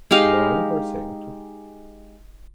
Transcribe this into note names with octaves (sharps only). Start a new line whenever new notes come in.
G#3 D#4 G4 F5